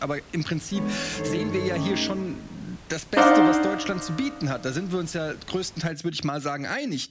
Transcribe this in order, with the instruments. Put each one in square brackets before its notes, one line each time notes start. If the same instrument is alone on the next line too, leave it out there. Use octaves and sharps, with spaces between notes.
[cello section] D3 E3 G#3 B3 C#5
G2 D#3 G#3 A4 C5 C#5
A3 C#4 D#4 G4
[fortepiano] D4 D#4 C5 D5 F5 F#5